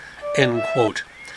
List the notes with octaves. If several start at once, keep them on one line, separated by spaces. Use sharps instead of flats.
D5
E5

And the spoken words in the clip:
end quote.